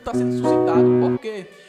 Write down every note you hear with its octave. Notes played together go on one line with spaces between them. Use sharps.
B2
B3 D#4 F#4
B2